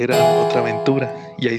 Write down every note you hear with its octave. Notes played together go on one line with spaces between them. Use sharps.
E3 F4 G#4 F#5 G5